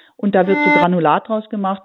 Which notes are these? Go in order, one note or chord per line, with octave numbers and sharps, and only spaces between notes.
D4